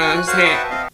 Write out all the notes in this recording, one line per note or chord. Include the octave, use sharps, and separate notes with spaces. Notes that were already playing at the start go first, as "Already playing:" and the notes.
F#4 G#5 C#6
F#6
F#4 A#4 C5 C#5 F5 F#6
B4 D#5 E5 F#5 G5 A5
C4 D#5 F5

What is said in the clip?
se